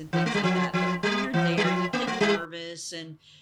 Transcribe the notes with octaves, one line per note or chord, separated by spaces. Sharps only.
E3
A3
G3
F3
F3
G3
E3
G3
F3
A#3
A3
G3